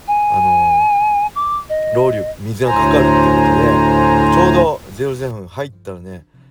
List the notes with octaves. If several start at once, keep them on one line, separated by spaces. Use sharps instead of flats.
G#5
D6
D#5
D2 A2 C5 G#5 A#5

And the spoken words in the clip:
あのロウリュ水がかかるってことで ちょうど00分入ったらね